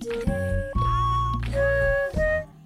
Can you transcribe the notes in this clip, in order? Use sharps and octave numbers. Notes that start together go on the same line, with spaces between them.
A#4
F#2 C#5
A#1 C#6
C#5
E2 D#5